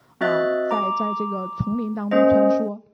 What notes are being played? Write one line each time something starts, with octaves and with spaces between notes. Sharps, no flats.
C4 F#4 D#5 E5 F#6 A6
A#5 D6
A#3 C#4 C5 D#5